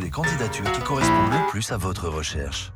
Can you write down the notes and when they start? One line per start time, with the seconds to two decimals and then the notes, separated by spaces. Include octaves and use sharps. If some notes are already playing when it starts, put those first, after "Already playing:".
0.24 A#2 C#3 G3 A6
0.65 F#3 F#4 F5
0.81 B3
1.01 A#1 E4 G4 B4
1.32 G3 G#3 D4 G#5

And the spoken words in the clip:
les candidatures qui correspondent le plus à votre recherche.